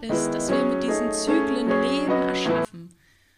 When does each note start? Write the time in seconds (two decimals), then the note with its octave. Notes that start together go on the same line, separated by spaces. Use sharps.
0.09 D#3 G#3 B3 E4
0.48 F#3 C#4 G#4 C#5
0.88 A3 D#4 G#4 C#5
1.27 A3 C#4 G#4 C#5
1.66 F#3 C#4 G#4 C#5
2.07 F#3 C#4 F#4 B4 D#5
2.46 A2 E3 B3 E4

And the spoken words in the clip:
ist, dass wir mit diesen Zyklen Leben erschaffen